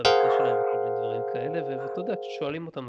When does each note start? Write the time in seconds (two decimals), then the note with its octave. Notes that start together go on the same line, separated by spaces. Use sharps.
0.05 G#4 A#4 C5 F5 F#5